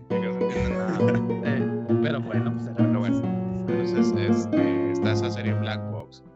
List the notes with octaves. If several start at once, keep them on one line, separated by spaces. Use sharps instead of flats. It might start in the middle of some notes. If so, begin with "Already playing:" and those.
F#3 B4
B4
F#3
C#5
A#2 B4
A#4
A#2
G#4
A#2 F4
A#2 F#4
A#2 D#4
C#4
F#3
F3 B3
A#3
G#2
A#3
D#4
F3 C#4
G#2
G#2